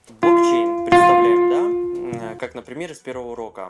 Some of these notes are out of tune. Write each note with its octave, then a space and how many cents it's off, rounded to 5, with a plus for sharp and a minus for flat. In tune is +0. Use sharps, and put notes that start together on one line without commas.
F4 -30
F4 +10